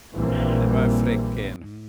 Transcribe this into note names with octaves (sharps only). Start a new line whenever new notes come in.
A#1 A#2 E3 G3 A#3 C4